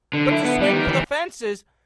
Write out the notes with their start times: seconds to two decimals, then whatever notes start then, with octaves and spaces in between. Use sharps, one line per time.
0.13 D3
0.31 E4
0.45 B3
0.61 G3
0.73 D#3
0.88 E3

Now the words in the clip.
but to swing for the fences